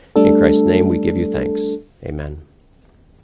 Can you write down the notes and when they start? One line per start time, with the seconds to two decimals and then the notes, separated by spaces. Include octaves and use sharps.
0.16 G3 A3 D4 A4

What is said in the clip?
In Christ's name, we give you thanks. Amen.